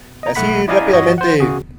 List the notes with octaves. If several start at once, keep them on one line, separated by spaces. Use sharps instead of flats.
D#5 A#5
B1 A3 F#5 B5 B6
E4 D5 D#5 F5 G#5 A#5
G2 F#4 C#5 D#5
C5 F#5
C#3 F#4 G#4